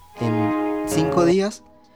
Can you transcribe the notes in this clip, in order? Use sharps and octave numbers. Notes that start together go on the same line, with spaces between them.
D#4 F4 G#4
E2 C#3